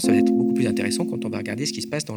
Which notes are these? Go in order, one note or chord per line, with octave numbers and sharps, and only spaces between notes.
A3 C4 F4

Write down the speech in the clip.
Ça va être beaucoup plus intéressant quand on va regarder ce qui se passe dans